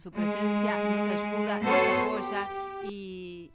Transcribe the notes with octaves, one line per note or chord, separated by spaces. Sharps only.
G#3
B3 F#4 A4 C5 C#5
G4